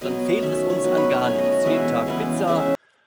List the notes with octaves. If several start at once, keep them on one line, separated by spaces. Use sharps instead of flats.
B2 F#3 B3 D#5
D#3 A3 C#4 E5
C#5
F#3 B3 D#4 B4
B4
C#5
B2 A3 C#4 C#5
D#5
D#5
E3 G#3 B3 E5
C#3 E3 B3
C#3 G#3 C#4 E5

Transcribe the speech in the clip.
Dann fehlt es uns an gar nichts. Jeden Tag Pizza